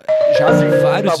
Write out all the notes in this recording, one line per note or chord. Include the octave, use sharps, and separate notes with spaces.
D#5
D5
C5
D3 F3 A#3 D4 A#4
C5